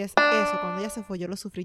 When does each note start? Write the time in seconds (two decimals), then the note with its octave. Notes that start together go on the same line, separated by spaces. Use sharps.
0.17 D4